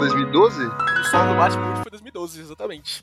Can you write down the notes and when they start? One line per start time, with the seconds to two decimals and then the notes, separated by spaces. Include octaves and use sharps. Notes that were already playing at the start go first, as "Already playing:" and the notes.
Already playing: C#3 G#3 B3
0.10 D#6
0.80 E6
0.87 G#6
0.96 F#6
1.05 G#6
1.13 G#2 F#3 B3 D#6